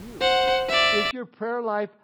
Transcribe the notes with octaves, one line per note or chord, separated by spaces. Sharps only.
C5 F#5
D5 E5